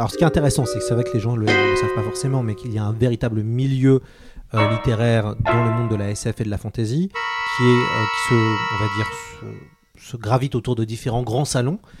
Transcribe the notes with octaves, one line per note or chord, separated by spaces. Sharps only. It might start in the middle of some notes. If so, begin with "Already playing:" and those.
D4 D#4 G4 G#4 A#4 C5
F#4 B4 D5 D#6
F#4 C5 D#5 B5
D#4 D5 A#5 C#6 E6
F4 E5 F5 A5
A#4 B5 C#6 E6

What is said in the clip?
Alors ce qui est intéressant, c'est que c'est vrai que les gens le, le savent pas forcément, mais qu'il y a un véritable milieu euh, littéraire dans le monde de la SF et de la fantasy, qui, est, euh, qui se, on va dire, se, se gravite autour de différents grands salons